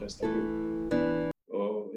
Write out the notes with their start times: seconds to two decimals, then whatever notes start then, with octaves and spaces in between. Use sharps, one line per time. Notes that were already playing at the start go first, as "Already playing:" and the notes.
0.22 E3 A3 E4 A4
0.91 E3 B3 D4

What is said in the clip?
prestation. Och